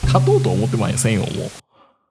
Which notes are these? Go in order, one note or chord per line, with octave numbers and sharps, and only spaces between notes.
C3 A#3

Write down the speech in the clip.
勝とうと思ってませんよ、も